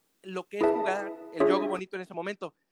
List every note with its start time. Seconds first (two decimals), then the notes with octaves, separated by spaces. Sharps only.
0.61 E4 G#4 B4 E5 A5
1.40 D4 F4 G#4 C#5 E5